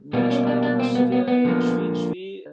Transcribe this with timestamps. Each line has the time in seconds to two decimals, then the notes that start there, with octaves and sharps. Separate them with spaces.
0.13 B2 G3 A#3 B3
0.31 C#4
0.47 D4
0.63 D4
0.80 C4
0.95 B3
1.12 B3
1.28 B3
1.44 D3 F3 A#3